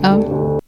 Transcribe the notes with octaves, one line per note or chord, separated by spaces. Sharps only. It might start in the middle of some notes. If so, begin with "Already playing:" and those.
Already playing: D2
D3 A3 D4 G4
D2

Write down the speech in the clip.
Ja.